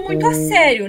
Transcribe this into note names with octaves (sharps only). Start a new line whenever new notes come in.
D#3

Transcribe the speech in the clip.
muito a sério,